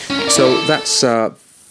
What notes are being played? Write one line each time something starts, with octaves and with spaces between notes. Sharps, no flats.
C#4
A#4
D5
E4
A4